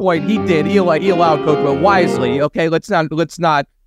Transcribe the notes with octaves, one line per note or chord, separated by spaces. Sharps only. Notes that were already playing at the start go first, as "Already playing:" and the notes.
Already playing: G4
G3 C#4
G2 G4
G3 C#4
C#3
G#3 C4 F4
C#3 G4
G#3 C4 F4 G#4
F2
F4
C3 G3 A#3 G4
A#4
F2 G#4